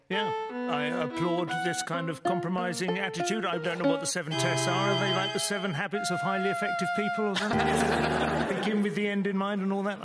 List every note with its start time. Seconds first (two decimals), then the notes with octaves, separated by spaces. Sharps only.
0.12 A4
0.51 B3
1.12 E4
1.49 F#5
1.93 C4
2.25 F4
2.58 A#3
2.88 A4
3.20 F4
3.53 A#4
3.84 C#4
4.31 C3 E4 G#4 E5 G6
5.95 F5
7.53 D#2